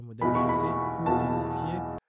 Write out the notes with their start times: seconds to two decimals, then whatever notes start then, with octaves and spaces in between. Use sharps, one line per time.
0.21 E2 B2 B5
0.35 C#6
0.49 B5
1.06 E2 B2 A5